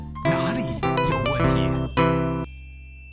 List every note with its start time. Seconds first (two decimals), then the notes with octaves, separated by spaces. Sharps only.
0.25 C3 F3 E4
0.83 C3 E3 G4
0.97 B4
1.12 C5
1.26 D5
1.40 C3 E3
1.97 C3 E3 B4